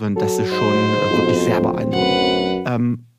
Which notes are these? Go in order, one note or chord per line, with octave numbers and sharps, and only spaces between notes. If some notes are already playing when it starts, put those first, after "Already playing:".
F#3 A4
G#2 C5
F2 B2
D1 C4
F#2 B4 F#5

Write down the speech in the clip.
wird, das ist schon äh, wirklich sehr beeindruckend. Ähm,